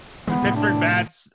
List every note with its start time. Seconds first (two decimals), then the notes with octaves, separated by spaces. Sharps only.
0.27 E3 G#3 B3
0.42 A2 C3
0.55 D4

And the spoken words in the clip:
the Pittsburgh bats.